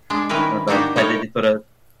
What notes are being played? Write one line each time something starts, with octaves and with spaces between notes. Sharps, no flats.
G#3 D4
D#3 G3 C#4 E4 A#4 B4
A#3 D4 D#4 F#4 G4
D#4 E4 A4 A#4 C#5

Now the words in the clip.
da site da editora